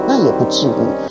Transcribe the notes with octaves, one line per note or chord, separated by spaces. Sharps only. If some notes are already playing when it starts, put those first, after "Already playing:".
Already playing: D#3 G3 C4 E4 F#4
C#4 D#4